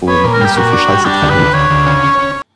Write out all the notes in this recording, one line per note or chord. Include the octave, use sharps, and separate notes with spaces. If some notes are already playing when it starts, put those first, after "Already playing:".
B3 C#5
A#2
A#4
G3 G4
A#2 F#4
D4
G3
G3 D4
D2
B4
D2
D2 C#5
D2
C#3
C#4
C#4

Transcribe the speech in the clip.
wo nicht so viel Scheiße dran hängt?